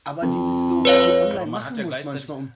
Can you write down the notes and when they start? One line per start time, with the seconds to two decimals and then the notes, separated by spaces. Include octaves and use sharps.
0.22 F2
0.85 B4 C#5 F5